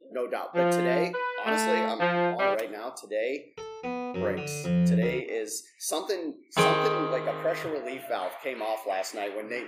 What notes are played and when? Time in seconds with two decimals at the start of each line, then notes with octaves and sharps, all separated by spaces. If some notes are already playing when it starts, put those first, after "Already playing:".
0.55 F3
1.13 B4
1.45 A3
2.00 F3
2.40 G3
3.58 A4
3.84 B3
4.14 F#2
4.37 D3
4.64 F2
5.02 D2
6.57 D#3 C4 G#4 G5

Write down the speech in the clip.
no doubt. But today, honestly, I'm on it right now. Today breaks. Today is something something like a pressure relief valve came off last night when Nate